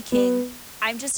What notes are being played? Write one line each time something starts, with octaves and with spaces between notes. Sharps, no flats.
B3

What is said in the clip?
king. I'm just